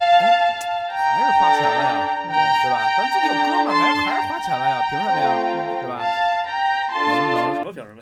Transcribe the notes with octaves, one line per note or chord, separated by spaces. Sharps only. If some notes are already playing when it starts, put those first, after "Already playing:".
Already playing: F5 A5
G5 A#5
D4 A4
G5 A#5
G5 A#5
D4 A4
A5 C6
G5 A#5
A3 C4 F4
F5 A5
G5 A#5
D4 F4 A4 A5 C6